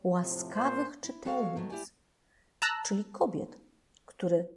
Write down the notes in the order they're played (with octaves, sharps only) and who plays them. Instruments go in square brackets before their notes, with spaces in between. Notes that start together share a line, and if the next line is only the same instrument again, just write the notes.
[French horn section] A2 C3 F3
[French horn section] A#2 [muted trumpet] C5
[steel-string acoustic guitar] E4
G#3 F#4 A4 C#5 E5 F5
D#3 F#3 A3 B3
E4 G4 D5 G#5
[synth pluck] A5 A#5 E6 F#6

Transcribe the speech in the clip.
łaskawych czytelnic, czyli kobiet, które